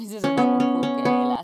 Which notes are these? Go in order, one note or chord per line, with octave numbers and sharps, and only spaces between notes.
C#4
B3
C#4
C#4
B3